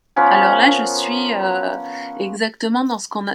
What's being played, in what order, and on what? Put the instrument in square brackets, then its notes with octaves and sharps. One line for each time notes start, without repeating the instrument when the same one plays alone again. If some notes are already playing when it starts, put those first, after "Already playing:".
[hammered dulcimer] F3 B3 C#4 A#4